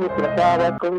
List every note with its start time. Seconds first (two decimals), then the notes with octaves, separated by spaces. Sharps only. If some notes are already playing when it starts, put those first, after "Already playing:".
Already playing: G#3
0.09 C2 C5
0.24 C2 D#5
0.41 C3 F5
0.56 G#3